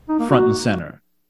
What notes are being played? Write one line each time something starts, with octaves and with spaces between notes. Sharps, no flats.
D#4
A#3
F#4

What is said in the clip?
front and center.